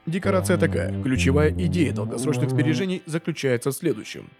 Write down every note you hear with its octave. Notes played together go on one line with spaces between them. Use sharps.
G#2
G2
G#2
G2
F#2
G2
F2
F2
F#2
G2
A2
A#2
C3
B2
C3
B2